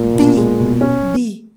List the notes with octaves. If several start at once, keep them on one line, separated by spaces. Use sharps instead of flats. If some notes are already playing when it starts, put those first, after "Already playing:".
Already playing: A#2
B2
G#3
B2
C#4